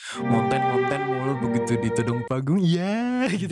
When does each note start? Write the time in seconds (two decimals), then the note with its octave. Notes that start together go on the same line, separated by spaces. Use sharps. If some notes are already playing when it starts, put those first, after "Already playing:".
0.15 C3 G3 A#3 G4
1.36 A#2 G3 A#3 A#4